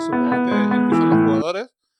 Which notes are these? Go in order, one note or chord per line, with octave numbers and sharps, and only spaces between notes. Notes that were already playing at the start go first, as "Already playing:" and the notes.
Already playing: E4
B3
B3
G#3
B3
E3
A2